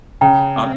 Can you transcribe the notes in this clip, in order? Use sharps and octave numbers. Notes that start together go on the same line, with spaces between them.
C#3 G5 A#5